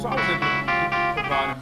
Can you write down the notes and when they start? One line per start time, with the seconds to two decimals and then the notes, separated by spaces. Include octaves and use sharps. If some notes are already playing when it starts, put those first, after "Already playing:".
Already playing: C#2 C#3 F#3
0.12 G4
0.17 E4 F#4
0.42 E4 F#4
0.68 F4 G4
0.92 F4 G4
1.17 G#4
1.24 G4
1.31 F#4 G#4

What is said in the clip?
so I was able to, to provide and